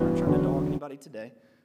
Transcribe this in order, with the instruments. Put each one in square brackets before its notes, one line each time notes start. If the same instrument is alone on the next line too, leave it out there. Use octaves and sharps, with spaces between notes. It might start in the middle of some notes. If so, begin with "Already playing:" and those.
Already playing: [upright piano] A1 G2 E3 B3 F#4
E2 D3 F#3 C#4 F#4